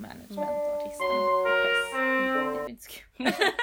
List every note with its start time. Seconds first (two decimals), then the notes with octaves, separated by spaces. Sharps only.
0.37 D4
1.00 F#3 C6
1.45 A#4
1.93 C4
2.34 D3